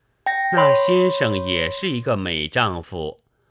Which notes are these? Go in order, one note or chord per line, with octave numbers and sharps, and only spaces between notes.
G5 A#6
C#5 B5 C6